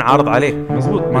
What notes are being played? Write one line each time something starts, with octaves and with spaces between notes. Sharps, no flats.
D3
D3
C3
D3
E3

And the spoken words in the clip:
عارض عليه. مزبوط. ما